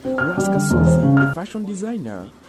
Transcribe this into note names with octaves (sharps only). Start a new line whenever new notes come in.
C4
F6
G3
D3
E1
C5
C#3
F6